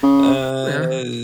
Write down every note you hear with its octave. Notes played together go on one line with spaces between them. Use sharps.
C#3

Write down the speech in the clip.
Eh,